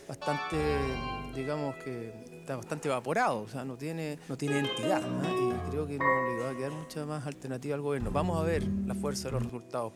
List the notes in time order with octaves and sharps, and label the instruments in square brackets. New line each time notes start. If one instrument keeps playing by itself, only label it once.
[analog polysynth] D5 F#5 A5 C#6 D6 E6
G1 D2 D3 C#5 G5 F6
G1 G5 C6 F6
E5
[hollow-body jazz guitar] G#4
C5
D#4
B1
F#4
F2
[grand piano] C5 B5 C#6 A#6 C7
[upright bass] F#2 C3
D#2 G3
B2 A#3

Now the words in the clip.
bastante, digamos que está bastante evaporado, o sea, no tiene, no tiene entidad. ¿ah? Y creo que no le va a quedar mucha más alternativa al gobierno. Vamos a ver la fuerza de los resultados,